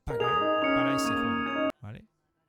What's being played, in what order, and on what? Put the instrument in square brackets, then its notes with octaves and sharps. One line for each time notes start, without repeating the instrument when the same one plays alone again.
[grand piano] A#4
[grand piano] G#4 [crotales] D#6 G#6 F7
[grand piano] D#4
[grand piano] C#4 [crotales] F6 C#7 F7
[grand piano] A#3 [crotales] C#6 G#6 D#7
[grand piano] C#4 [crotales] G#6 F7
[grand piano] D#4